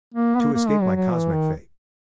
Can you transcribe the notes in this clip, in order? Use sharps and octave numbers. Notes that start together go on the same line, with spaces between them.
A#3
B3
A#3
A#3
G#3
F#3
F#3
E3
D#3